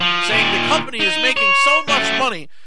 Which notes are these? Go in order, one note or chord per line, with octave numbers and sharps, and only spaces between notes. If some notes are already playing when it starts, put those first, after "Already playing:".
F3
A#2 D#3
D#4
C#5
F#2 A3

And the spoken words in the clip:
saying the company is making so much money